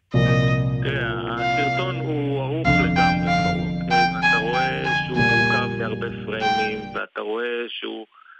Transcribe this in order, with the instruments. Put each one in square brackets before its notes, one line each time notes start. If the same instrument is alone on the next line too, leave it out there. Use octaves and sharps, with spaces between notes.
[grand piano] C2 A#2 F3 A#3 [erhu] D#5
[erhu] F5
[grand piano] G1 F2 D3 [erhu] F5
[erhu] G5
F5
G5
G#5
G5
G#5
[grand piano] A#2 G3 A#3 [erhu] G#5
[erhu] G5